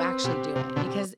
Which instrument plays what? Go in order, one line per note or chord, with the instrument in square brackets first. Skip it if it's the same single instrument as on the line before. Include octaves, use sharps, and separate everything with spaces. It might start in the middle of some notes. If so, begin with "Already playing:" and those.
Already playing: [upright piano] C4 B4
[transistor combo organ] B2 [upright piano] G4
[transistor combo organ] C3 [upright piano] C4
[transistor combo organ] B2 D3
[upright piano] G4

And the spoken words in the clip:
actually do it. Because